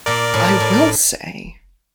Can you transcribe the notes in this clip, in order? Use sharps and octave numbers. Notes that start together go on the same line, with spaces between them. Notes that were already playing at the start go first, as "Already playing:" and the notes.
A#2 A#4 D5
A2
A2